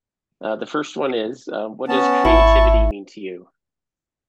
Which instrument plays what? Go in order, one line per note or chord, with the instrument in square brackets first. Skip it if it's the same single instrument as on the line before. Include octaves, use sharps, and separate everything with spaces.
[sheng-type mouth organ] B3 C#4 A5
[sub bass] G#1 [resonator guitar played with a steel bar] E4 [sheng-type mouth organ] A5 C#6